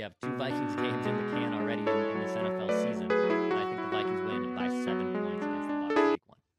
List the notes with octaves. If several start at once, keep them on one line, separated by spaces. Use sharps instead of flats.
B2
D4
B2
G#3
D4
G#3
E4 A4 C#5
F#3
F#3
A3 B4 D5
F#3
G#4 B4
F#3
E4 G#4
F#3 F#4
E4
F#4
F#3
B3
B3
F#3
G#3
D4
D4
A4
D4 E4 G#4